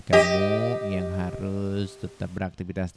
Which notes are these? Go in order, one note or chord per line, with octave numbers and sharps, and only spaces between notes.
G4 D#5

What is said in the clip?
kamu yang harus tetap beraktivitas